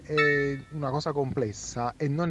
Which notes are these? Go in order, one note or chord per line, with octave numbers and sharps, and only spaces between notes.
E6 A6 A#6 C#7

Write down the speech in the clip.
è una cosa complessa e non